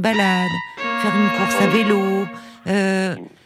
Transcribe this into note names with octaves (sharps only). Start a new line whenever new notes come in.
A#5 B5
A#3 C#5